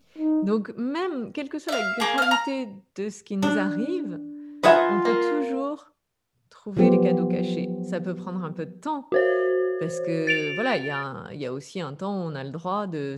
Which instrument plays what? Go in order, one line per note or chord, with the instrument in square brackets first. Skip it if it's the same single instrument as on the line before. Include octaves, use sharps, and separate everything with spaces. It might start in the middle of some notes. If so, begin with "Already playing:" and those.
[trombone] D#4
[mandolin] E5 F5
A#3 G#4
F5 F6
A#5
[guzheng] D4
[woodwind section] F4 [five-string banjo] B4 E5 A#5 [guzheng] D#5 F#5 G#5
[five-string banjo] A#3
[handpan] F3 F#3 B3 G4 C5
[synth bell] F#4 C5 C#5
A6 D7 F7